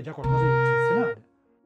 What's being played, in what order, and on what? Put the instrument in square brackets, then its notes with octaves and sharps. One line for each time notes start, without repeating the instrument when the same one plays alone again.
[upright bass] C3 [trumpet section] A#4